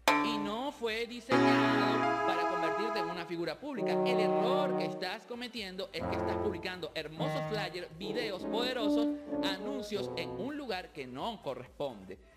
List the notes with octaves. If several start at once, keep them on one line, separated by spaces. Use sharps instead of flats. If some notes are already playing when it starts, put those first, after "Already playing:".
D3
B2 C#4 E4 G#4 G#5
F5
D#3 F#3
F2 A2
D#3
D3 D#3 F3 E4 G#4 A4
F3 G#3 A3 C#4 D#4 F#4
D4
C#3 F3 A3 C#4 D4
G#3
F2 B2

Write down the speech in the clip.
y no fue diseñado para convertirte en una figura pública. El error que estás cometiendo es que estás publicando hermosos flyers, videos poderosos anuncios en un lugar que no corresponde.